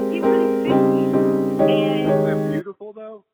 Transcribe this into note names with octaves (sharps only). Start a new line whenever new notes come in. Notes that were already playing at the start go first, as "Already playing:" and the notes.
Already playing: G#3 C4 G4 A#4
G#3 C4 G4 A#4
C#3 G3 C4 D#4 G4
C#3 G3 C4 D#4 G4
D#3 G#3 D#4 G4 C#5
D#3 G#3 D#4 G4 C#5